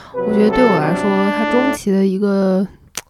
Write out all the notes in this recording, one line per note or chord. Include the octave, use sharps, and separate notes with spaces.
C3 F#3 B4
A4
D4
A2